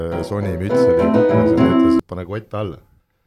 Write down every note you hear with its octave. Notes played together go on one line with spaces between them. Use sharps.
E2 D#3 F#3
G2 F#3
E2 C3 E3 B3
G2 E3 G3 A3 C4
B3 D#4
A2 E3 G3
E2 C3 F#3 C4 E4